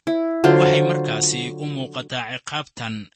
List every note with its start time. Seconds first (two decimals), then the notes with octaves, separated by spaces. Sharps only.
0.07 E4
0.44 D3 F#3 F4 C5